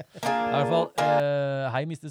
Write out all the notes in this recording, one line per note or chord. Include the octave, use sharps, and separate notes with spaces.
A#3 D4 F4 G#4
A#3 D4 F4 G#4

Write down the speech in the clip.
I hvert fall, eh, hei, Mr.